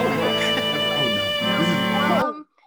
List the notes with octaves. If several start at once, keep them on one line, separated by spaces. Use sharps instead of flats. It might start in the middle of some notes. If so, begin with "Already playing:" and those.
Already playing: A2 E3 A3 C5
D5
A2 F#3 A3 C4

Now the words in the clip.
Oh what no! I actually Never- oh no! go. This is well um